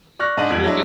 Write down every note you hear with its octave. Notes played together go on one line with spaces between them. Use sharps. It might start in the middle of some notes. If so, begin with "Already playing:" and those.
D5 C#6 F6 F#6 A#6
G#2 D4 D#5 D#7 F#7
E1 F2 G#6 F#7
F#3 G#3 D4 E4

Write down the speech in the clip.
что это